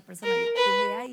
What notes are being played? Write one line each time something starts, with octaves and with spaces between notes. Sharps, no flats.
A#4
B4